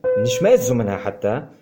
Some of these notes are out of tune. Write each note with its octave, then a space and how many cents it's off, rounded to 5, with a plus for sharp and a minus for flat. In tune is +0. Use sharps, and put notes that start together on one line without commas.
B4 +45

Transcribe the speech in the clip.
نشمئزوا منها حتى